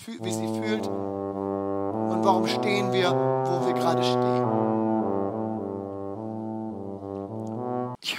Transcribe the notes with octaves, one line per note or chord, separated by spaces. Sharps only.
A2
G2
G2
A2
B2
C3
B2
A2
G2
A2
G2
A2
G2
G2
A2
B2